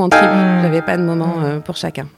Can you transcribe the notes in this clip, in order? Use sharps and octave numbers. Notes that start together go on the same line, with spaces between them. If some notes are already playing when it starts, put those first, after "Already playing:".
D#4 G4 A4 F5 G5 G#5